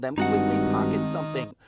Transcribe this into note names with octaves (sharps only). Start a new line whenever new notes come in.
G#1 G2 D#3 D#4 F#4 F#5